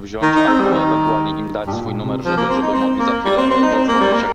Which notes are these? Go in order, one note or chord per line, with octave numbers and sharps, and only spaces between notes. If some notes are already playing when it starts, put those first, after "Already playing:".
D#3
D#4
C4
G3
D#3
G2
A#2
C3
F3
A#3
C4
D#4
C4
A#3
G3
C4
C4
D#4
C4
A#3
G3
A#3